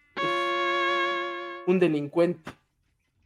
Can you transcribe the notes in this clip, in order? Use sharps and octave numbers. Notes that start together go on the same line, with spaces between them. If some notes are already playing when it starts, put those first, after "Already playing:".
F4 C#5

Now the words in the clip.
es un delincuente,